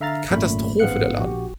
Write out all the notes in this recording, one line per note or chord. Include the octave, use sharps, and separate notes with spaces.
D3 E5 F5 A#5 F6 A6
G#1 F#2 A#2 A3 B5
A1 G#2 B3 F5 F#6 C#7
A#1 F#4 G4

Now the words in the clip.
Katastrophe, der Laden.